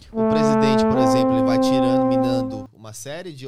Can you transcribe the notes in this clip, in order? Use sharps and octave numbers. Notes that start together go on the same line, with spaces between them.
A3
C4